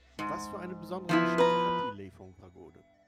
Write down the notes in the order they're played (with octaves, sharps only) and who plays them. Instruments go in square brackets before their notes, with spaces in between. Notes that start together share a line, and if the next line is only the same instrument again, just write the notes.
[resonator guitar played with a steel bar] G#2
F3 B3 E4
[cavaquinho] B4 A#5